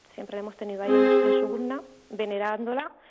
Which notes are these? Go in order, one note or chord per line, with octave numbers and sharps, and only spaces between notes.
C4 G#4 C5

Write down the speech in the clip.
Siempre la hemos tenido ahí en, en su urna, venerándola